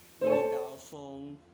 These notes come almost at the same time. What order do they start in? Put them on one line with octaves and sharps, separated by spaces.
C5 A4 G#5 C#5 A5